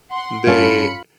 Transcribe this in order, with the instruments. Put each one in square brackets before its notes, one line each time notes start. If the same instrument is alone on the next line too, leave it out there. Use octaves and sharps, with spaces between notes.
[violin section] F#5 C6
[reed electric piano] G2 C#4 A4 [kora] F4 [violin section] B5 C#7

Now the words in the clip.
de